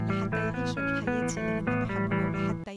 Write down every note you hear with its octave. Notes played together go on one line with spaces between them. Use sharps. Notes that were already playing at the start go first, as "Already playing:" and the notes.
Already playing: A2 E3
G3
E3 A3
B3
A2 C#4
B3
E3
A3
A2 B3
G3
E3 G3
G3